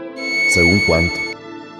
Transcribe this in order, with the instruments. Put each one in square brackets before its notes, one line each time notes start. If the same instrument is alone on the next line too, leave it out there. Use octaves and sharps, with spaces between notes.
[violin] C#7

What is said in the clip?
Según cuánto.